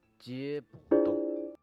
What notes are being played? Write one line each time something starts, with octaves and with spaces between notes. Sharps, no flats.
D4 E4 F4 G#4 C5 D5